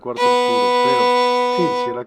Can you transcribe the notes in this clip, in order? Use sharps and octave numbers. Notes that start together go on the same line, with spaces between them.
B3 B4